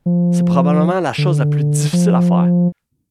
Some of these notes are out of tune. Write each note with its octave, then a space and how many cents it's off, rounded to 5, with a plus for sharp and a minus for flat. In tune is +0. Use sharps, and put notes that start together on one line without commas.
F3 +0
D3 +5
F3 +10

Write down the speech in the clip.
c'est probablement la chose la plus difficile à faire.